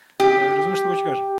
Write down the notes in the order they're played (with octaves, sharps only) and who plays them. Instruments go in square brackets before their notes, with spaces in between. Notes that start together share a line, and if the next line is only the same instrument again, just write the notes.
[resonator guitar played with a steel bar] G4